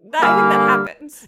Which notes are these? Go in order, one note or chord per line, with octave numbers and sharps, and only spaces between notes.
D3 G3 A#3 F5 G#5 B5 E6